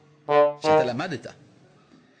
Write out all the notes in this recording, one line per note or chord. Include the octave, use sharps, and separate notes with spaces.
D3
D#3